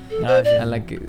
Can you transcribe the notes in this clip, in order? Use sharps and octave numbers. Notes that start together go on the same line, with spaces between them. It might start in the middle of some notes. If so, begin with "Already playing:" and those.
A4
C5
D5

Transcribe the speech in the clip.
Ah, sí, A sí. la que...